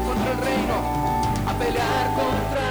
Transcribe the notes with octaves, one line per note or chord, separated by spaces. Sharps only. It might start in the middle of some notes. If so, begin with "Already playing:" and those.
Already playing: G3 F#4 A4
B3 E4
G3
D5 F#5
B3 D4
F#5 A5
G3 F#5 A5
B3 D4
G3
B3 D4
G3 E5 G5